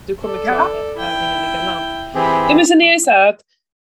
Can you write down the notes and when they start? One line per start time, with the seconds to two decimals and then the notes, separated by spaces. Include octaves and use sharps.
0.21 A4 D5
0.97 E4 G5
2.15 E3 C4 G4 G#4 B5